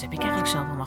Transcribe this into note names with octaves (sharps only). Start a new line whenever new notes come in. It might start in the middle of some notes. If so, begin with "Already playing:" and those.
Already playing: E2
B2 F#3 B3 D4 F#4